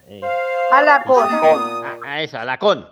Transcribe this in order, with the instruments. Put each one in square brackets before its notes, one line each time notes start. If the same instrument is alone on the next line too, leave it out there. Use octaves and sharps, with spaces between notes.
[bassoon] C5 [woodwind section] F5
[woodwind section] A#3 B3 D#6 [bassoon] G4
[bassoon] D#4
A#2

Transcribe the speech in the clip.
eh, Alacón. a, a eso, Alacón.